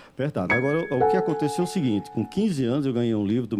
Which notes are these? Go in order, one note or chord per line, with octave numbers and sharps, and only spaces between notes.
G#6 C#7
A4 F#5 G#5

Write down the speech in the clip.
Verdade. Agora, o que aconteceu é o seguinte: com 15 anos eu ganhei um livro do